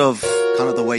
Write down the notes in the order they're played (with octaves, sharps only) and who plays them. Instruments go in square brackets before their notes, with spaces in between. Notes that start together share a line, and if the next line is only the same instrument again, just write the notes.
[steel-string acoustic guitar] F4 F#4 A#4 C#5